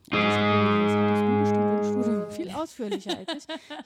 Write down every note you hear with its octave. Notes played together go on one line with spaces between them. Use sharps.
G#3 D#4